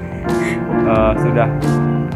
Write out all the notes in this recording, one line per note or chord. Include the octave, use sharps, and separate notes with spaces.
E3 A#3 F4
E3 A#3 D4 F4
D3 F3 C4 F4
D3 F3 A#3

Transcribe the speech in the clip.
Eh, sudah